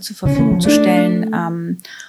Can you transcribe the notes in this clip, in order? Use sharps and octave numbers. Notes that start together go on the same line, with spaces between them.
C#3 C#4
E3
F3
A3 D4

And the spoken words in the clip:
zur Verfügung zu stellen. Ähm,